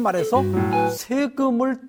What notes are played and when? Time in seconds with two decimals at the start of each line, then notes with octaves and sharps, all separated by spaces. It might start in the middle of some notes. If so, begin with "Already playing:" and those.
0.18 A4
0.35 G2 F#4
0.53 A2 F#3
0.73 B4 G#5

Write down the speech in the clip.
말해서 세금을